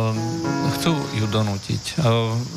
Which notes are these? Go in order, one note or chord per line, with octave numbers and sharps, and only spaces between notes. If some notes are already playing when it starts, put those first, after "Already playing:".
E3
C#3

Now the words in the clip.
chcú ju donútiť.